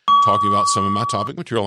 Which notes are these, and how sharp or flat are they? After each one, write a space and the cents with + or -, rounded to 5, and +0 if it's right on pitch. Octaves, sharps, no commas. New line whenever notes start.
C#6 +45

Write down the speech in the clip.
talking about some of my topic material.